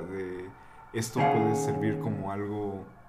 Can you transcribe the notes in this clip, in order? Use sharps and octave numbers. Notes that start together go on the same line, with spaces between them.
D#2 C#3 G#4 F5 F#5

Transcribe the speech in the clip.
de esto puede servir como algo